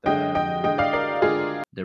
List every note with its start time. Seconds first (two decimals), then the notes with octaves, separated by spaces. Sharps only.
0.06 D3 G#3 D#5 G5
0.35 D#5 G5
0.64 D3 G#3 D#5 G5
0.78 D5 F5
0.93 A#4 D5
1.22 D3 G#3 F4 G#4